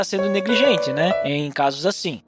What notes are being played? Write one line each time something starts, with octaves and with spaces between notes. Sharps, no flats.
C#5
B4
C#5
D5
D5
E5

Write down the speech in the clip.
tá sendo negligente, né? Em casos assim.